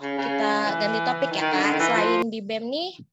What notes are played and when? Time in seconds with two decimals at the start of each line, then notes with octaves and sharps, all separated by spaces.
0.02 C#3
0.18 C#3
0.66 E3
1.31 D#3
1.41 D#3
1.52 D3
1.63 D3
1.72 D#3
1.79 E3
1.96 F3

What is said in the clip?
kita ganti topik ya kak. Selain di BEM nih,